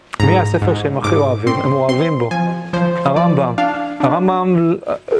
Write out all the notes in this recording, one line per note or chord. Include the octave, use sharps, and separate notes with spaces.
G#2 A#5
G#2
G#2 D6
C4 C6
C4 C6
F3 G#5
F3 C5
F3 D5
D4 F5
D4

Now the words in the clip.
מי הספר שהם הכי אוהבים? הם אוהבים בו. הרמב"ם. הרמב"ם אה,